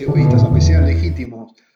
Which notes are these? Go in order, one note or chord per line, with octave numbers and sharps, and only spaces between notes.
D3
B2
A2
D3
E2